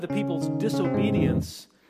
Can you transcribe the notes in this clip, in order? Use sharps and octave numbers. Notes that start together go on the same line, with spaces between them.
C#3 C#4
D#3 D#4
C#3 C#4
C3 C4
G#2 G#3
E2 E3
D#3